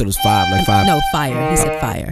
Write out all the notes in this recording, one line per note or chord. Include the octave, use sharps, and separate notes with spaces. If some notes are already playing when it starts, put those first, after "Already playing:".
G5
D#3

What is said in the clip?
it was five, like five. no fire. He said fire.